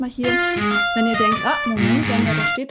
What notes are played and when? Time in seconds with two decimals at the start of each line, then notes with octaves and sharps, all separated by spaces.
0.24 F4
0.57 G#3
0.71 F5
1.14 D#5
1.32 D5
1.77 A#2
2.02 G#2
2.25 D#3
2.40 F5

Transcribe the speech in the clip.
mal hier. Wenn ihr denkt, ah, Moment, Sonja, da steht